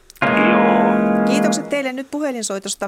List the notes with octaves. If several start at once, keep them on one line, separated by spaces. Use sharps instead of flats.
E3 G#3 A#3 C#4 F4